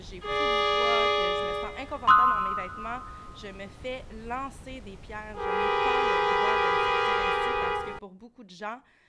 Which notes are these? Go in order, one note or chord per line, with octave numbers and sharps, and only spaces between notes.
G#4 D5
C6 D#6 E6 F#6
G4 G#4 A#4 B4